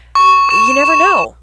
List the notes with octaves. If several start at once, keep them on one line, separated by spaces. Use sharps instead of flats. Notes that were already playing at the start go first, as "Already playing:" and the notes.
C#6
C#6 E7